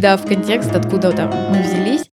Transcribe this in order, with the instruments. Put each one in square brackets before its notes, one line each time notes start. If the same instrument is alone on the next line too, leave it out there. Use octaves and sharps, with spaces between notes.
[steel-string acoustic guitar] G#2 [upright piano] E4
[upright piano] D#4
[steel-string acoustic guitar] G#3
[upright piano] D#4
[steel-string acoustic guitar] G#2
[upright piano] E4
[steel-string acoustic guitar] G#2 [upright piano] F4
[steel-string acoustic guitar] G#2
[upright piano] F#4
[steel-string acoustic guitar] G#2
[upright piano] E4
[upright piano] F4 [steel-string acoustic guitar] F#4
[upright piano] F4
[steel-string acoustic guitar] G3
[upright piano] D#4
[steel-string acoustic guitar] D4 [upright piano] F4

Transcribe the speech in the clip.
да, в контекст, угу. откуда там мы взялись.